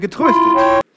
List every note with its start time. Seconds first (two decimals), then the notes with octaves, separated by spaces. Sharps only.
0.21 E4 F4 B5 C6
0.56 C#5 G5